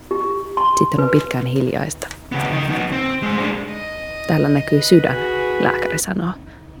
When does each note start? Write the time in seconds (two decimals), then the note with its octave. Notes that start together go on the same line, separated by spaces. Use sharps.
0.11 G4
0.57 C6
0.98 B4
2.32 C#3 B3
2.51 D#3 D#4
2.69 B3 D#4
2.92 C4
3.23 G#3 C5
3.38 G#3 D4
3.71 D#5
4.73 B4
5.09 F#4 G#4